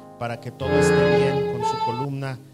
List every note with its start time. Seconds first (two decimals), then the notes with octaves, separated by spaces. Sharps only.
0.62 F2 D3 G#4
1.61 A4